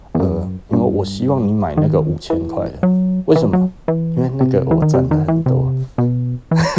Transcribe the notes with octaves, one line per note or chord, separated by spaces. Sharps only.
E2
F#2
G2
D#3
E3
F#3
E3
F#3
E3
C3
E3
D#3
C3
D#3
E3
C3
B2
E3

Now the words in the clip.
呃，因为我希望你买那个五千块的。为什么？因为那个我赚的很多。